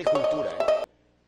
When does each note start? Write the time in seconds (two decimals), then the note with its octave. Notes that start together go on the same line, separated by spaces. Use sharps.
0.07 D#5
0.15 C#5
0.24 D#5
0.60 E5
0.68 D#5